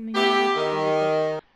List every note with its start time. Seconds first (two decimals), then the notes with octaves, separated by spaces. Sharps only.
0.15 B3 E4 G4
0.57 D#3